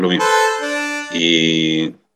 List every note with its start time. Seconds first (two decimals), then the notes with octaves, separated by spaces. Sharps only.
0.19 A4 B4 C5
0.61 D4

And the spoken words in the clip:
lo mismo. Y,